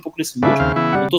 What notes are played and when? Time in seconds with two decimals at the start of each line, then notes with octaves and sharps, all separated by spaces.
0.43 C#3 A3 D4 B4 E5
0.60 D#2 C4 F5
0.76 E3 B3 E4
0.93 G3 F#5